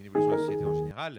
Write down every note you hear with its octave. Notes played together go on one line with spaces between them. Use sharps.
D#3 G#4
A#4
D#3
G#4
D#2
G#4